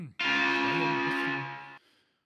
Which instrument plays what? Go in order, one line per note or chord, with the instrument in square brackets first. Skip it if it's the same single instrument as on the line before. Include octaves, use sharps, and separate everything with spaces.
[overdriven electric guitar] C#3 F4